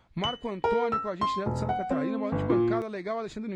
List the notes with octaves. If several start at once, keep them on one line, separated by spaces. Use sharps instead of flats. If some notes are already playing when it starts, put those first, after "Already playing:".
F#7
A#4
E6
C6
E1
F#5
C4
G1
A#2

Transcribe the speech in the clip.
Marco Antônio com a gente direto de Santa Catarina, boa noite, bancada, legal, Alexandre no